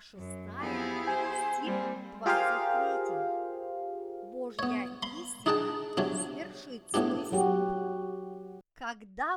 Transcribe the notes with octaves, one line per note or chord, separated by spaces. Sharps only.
F#2
F3 B3 E4 G4 G#4
C5 G#5
G3 A#3 C4
F4 G4 G#4 A#4 C5 F5
B3 C#5
B5 C6
D4 D#4 G#4 F#5 G5 A5
C3 F#3 C#4 D4
A2 B3 D4 G4
F#3 F#4 G4